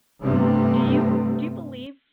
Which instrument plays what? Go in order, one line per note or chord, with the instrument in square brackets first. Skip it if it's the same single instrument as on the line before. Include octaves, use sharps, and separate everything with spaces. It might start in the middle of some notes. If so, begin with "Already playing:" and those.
[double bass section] G2 C3 G3 A3 B3 C4